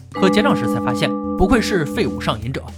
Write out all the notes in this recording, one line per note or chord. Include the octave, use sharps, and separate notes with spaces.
G#3 D4 B4 D6